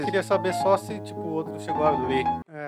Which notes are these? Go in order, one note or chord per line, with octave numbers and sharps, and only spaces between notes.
A2 G#5
A2 A5
F5
G#2 G#5
G#2
G#3
G#2
G#5
E2 A5
G#5
A5
E2
G#5
G#5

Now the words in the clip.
ele queria saber só se tipo, o outro chegou a ler É.